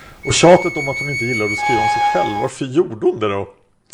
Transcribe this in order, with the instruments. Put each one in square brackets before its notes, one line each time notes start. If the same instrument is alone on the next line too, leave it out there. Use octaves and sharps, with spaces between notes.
[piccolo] C#7
[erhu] G#5